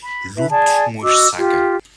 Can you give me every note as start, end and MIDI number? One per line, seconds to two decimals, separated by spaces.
0.04 0.25 83
0.37 0.47 64
0.37 0.47 71
0.37 0.47 76
0.50 0.86 68
0.50 0.86 74
0.50 0.86 80
0.50 0.86 81
1.03 1.28 66
1.03 1.28 75
1.03 1.28 86
1.03 1.28 88
1.37 1.75 65
1.37 1.75 67